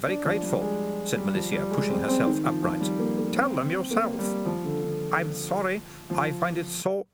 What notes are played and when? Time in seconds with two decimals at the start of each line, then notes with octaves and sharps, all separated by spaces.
0.06 D4
0.24 F3
0.42 G3
0.61 G#3
1.16 G3
1.34 F3
1.53 G3
1.71 G#3
1.89 C4
2.08 C4
2.26 D#3
2.45 F3
2.63 F3
2.81 G3
2.99 A#3
3.18 A#3
3.36 C4
3.91 A#3
4.19 G3
4.45 F3
4.64 D3
4.82 D3
6.10 F3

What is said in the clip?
very grateful, said Malicia, pushing herself upright. Tell them yourself. I'm sorry, I find it so